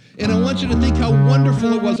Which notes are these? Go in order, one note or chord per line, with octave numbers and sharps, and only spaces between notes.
F#2
D#2
C#3
A#3